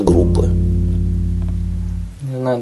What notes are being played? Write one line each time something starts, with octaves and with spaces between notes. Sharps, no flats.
G#1 F2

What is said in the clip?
группы. Не знаю,